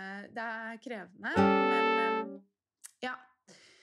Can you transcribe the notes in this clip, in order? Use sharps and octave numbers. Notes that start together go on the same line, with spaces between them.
G3 C#4 G4 A4